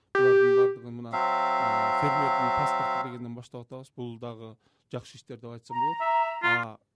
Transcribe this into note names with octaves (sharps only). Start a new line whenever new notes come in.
G4
F#3 C4 E5 F5
A#5
E5
F4